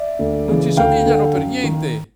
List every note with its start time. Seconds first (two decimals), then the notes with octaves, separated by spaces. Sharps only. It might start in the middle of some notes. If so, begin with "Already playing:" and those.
Already playing: D5 E5
0.19 D2
0.48 C#3 E3
0.77 D2 F5 G5
1.06 D3
1.35 F#2
1.64 D#3